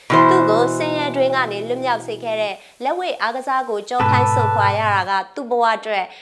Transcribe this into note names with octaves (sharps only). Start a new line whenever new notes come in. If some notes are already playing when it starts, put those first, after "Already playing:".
B2 E3 C5
G#2 B2 A4 B4 D6